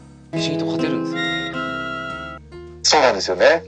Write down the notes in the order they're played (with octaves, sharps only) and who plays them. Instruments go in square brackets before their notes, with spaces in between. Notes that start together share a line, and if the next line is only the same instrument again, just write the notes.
[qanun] E3 G#3
C4
[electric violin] F5 A#6
[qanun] C4 [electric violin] E5 F6